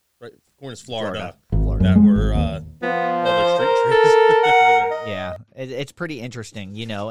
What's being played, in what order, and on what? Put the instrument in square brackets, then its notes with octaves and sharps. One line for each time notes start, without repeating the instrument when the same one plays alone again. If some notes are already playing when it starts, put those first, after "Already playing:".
[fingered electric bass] G#1
F#2
G#3
G#1
D#2
[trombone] F3 [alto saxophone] B3
[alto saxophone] C5
[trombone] A#4 [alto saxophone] C5
[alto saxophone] A4
F#5
D#5